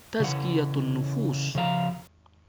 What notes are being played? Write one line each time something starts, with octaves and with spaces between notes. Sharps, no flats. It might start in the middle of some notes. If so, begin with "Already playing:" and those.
C#3 E3 F#5
C#3 F3 F5 A#5